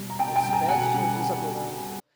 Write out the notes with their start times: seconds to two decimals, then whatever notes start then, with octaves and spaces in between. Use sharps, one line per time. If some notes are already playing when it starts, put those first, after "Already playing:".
Already playing: B2 G3
0.10 A#5
0.19 B2 G5 A5
0.36 G5 A5
0.43 G3
0.53 G#5 A#5
0.69 B2 F#5 G#5
0.94 G3